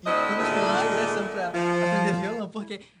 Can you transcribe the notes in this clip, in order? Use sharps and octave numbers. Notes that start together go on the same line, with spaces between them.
D2 D3 C4 E4 D#5
A#2 D3 D#3 G#3 A3 G#4
F3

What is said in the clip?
E tudo me serviu de Oxi. inspiração pra aprender violão, porque